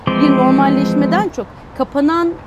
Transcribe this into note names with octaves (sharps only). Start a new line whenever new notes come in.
E3 F3 G#3 C4 D6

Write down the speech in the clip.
bir normalleşmeden çok kapanan